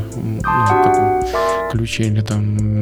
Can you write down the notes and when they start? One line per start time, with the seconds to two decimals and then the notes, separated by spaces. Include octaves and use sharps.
0.44 A5 C6 D6 D#6 G6
0.70 D4 F#4 G4 F#5
1.33 A#4 E5 G#5 C6 D6 A6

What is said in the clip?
ну, в таком ключе, или там